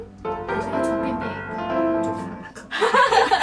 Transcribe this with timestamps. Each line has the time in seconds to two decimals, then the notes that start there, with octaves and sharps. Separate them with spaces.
0.25 G1 F4 A4
0.48 G2 F3 A3 G4 A#4
0.73 G1 C4 E4
0.97 G2 F3 A3
1.21 G1
1.45 G2 F3 A3
1.58 F4
1.70 G1 C4 E4
1.94 G2 F3 A3
2.18 F2